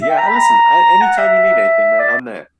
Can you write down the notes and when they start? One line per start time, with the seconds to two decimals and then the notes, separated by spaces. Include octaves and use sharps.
0.02 E5
0.10 G5
0.18 A#5
0.26 B5
0.35 A#5
1.01 F#5
1.18 E5
2.00 D5